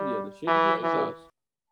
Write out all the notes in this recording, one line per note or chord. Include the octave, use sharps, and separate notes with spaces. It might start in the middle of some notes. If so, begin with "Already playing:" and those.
Already playing: G3
E3
E3